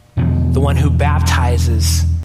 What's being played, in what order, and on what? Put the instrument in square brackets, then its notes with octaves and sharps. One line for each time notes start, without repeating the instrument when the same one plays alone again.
[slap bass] E2 B2 D3 F3